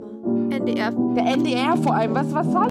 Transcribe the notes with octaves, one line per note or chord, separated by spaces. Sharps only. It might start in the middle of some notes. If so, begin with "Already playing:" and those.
Already playing: A3 C#4 F4
A#2 G3 A#3 D4 F4
A#2 G3 A#3 D4 F4
B2 G3 B3 E4
B2 G3 B3 E4
D#3 G3 A#3 C#4
D#3 G3 A#3 C#4
E3 G#3 B3 D4